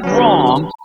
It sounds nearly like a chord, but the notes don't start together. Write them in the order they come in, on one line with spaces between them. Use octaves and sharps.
C#4 B3 D3 G3 F#3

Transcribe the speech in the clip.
wrong